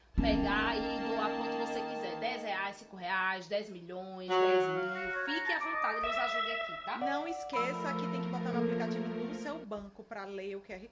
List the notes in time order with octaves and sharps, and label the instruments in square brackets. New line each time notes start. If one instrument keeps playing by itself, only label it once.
[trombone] D#3 [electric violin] A#3 A5 [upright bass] C#4
[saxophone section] F#3
[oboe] F5
F#4
C#5
A#5
A5
D6
D#5
[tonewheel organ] E5
[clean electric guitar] D5 [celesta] F#5
[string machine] F3 A3 A#4 [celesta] B5 E6
[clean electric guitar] A#3 [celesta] A4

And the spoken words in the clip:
Pegar e doar quanto você quiser. 10 reais, 5 reais, 10 milhões, 10 mil. Fique à vontade e nos ajude aqui, tá? Não esqueça que tem que botar no aplicativo do seu banco pra ler o QR